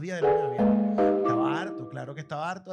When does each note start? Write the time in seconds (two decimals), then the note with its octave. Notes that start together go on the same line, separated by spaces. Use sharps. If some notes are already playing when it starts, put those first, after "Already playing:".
0.21 G#4 A4 B4 D5 F#5 G#5
0.59 G#3 A#3 B4 D#5
0.98 D#4 G4 B4 D#5 F5
1.24 E4 D6